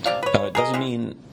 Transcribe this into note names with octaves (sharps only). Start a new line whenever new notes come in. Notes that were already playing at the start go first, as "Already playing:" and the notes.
C3 D5 F5
B4 C#5
G#4 A#4 D#5
E3 G3 G#3